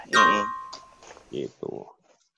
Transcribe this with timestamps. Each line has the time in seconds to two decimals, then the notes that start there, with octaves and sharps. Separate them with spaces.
0.13 C6 C#6 D#6 F6 G6 A#6